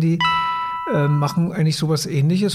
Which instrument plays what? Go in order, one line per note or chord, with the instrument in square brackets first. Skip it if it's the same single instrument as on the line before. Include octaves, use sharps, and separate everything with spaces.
[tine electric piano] B5 E6